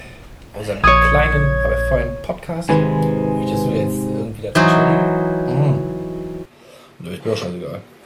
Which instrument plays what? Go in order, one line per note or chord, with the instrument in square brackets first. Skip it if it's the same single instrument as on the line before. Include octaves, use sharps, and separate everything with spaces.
[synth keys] A#1 G#6 [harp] C#5 D#6
[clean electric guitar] G#2 C3 G#3 [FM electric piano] D#3 B4 G#5
[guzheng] E3 F#3 D#4 C5